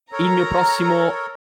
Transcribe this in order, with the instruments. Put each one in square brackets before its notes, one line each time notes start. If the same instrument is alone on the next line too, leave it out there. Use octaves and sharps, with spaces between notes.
[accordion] A4 A#4 C#5 [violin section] A#5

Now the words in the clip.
Il mio prossimo